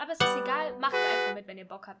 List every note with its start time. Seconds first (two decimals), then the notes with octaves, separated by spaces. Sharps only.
0.20 G3 B3 F#5
0.92 F#4 G#4 B4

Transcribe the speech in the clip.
Aber es ist egal, macht einfach mit, wenn ihr Bock habt.